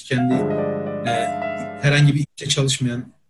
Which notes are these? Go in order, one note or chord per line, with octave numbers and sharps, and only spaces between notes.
F5
G2 D3 F3 G#3 E5
D#5
D5
D5
F5
E5
E5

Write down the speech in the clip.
Kendi e, herhangi bir işte çalışmayan,